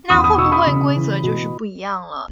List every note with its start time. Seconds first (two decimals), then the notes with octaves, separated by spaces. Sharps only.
0.10 E2 B5 D#6
0.24 B5 D#6
0.38 B2 C#6 E6
0.52 B5 D#6
0.67 C#3
0.95 E3
1.23 B2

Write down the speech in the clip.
那会不会规则就是不一样了？